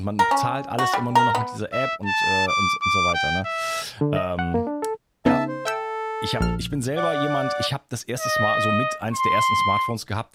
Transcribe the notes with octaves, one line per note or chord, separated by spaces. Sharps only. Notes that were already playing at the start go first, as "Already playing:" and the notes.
A#4
C#4
F#4
G3
A#4
B3
E5
A5
D6
D6
G5
E5
D3
D#5
F#5
A#3
D4
A4
C#3 B3 D#4 E5 A5
C5
A4 E5 G5 E6
A#1 F6
D5 F#5 D6
D#5
C6